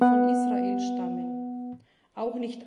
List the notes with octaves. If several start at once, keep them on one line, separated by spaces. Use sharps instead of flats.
B3 B4 F#5